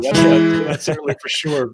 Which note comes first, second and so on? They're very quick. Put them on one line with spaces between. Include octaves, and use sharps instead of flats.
G#3 E3 E4